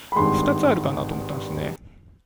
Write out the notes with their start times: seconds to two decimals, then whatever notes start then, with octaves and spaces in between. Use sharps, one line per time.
0.12 B5
0.15 G#1 G2 D#3 G#3 C6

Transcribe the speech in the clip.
なんか二つあるかなと思ったんですね。